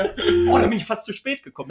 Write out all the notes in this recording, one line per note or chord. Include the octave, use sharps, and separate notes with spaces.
F2 F4
D3 G3 D4